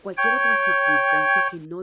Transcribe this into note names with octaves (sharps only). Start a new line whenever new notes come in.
C#5 G5